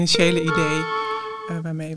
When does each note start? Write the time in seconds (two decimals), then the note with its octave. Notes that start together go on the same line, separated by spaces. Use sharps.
0.15 A#4
0.48 A4 C#6 F6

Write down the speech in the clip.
initiële idee uh, waarmee